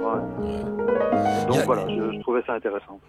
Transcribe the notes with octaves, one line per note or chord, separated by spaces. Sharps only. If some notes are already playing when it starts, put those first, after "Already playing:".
Already playing: C#4 A#4
B1
G#3
G#3
A#4
A#3 B4
C#5
D#5
G#2 F5
F#5
D#3
D#3
G#3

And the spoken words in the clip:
Mmh. Ouais. Donc a- voilà, je, je trouvais ça intéressant.